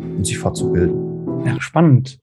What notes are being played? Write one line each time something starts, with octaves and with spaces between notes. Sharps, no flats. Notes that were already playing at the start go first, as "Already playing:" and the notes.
Already playing: E2 B2 A3 C4 F#4
E2 B2 A3 C4 F#4
C3 E3 B3 E4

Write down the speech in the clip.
und sich fortzubilden. Ja, spannend.